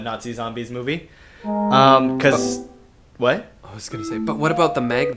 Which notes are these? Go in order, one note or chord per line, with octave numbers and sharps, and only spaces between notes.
G#3 A#4
C3
A2 B3 C4 G4
E4
A3
F5
D#6
B4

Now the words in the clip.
Nazi zombies movie. Um, cause what? I was gonna say, but what about the Meg